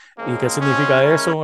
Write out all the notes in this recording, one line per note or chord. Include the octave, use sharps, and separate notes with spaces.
C#3 F3 G#3 A#3 C4
C#4
G#3 C#4 E4 A#4